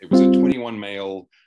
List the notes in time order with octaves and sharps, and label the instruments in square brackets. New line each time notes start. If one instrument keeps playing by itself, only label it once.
[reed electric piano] G3 C4 F4